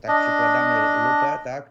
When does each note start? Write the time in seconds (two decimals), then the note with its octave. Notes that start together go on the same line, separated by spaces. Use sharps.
0.08 D4 D#5